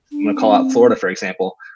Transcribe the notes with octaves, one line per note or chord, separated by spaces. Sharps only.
D4
C4
C4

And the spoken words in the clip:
I'm gonna call out Florida for example.